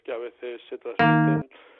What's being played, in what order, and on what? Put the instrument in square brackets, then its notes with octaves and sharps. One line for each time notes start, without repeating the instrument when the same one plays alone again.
[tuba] D#3 [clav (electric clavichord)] A#3